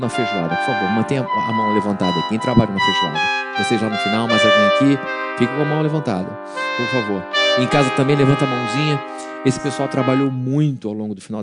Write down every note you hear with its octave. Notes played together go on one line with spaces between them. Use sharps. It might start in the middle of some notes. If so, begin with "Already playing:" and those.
Already playing: G3 D4 F4
F5
G5
G#3 C4 F4 B5
B5
B5
C4 G4 B5
G#5
G5
F5
C4 D#4 G4 D5
C5
B4
G3 D4 F4
C5
G3 C4 D#4 G4 D5
G#4
G#4
C4 D#4 G4
G4
G#4